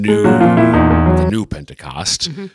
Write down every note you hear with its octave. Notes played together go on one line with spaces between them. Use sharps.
G#3
A#2 F#3 F#4
A#2 F3 F4
A#2 E4
E2 D#4
E2
F#3